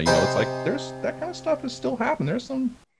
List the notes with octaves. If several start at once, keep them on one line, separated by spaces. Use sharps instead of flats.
C3 D#4 C5 G#5 B5 C6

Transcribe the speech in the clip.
You know, it's like there's that kind of stuff is still happening. There's some